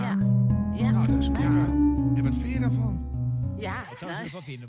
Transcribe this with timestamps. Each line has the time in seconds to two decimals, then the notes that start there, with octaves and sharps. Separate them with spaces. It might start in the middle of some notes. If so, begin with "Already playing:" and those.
Already playing: G3
0.21 B2
0.50 E2 G#3
0.79 B2 A3
1.08 C#2 C#4
1.38 B2 D4
1.67 C#2 D4
1.97 B2 C#4
2.25 C#2 B3
2.55 B2 C4
2.85 C#2
3.14 B2
3.43 F#2